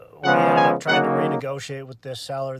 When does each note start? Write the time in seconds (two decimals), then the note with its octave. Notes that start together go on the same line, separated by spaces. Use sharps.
0.25 C#3 F3 G#3 B3 F#5
0.56 G#5
0.87 C#3 F#3 A#3 D#4 F#5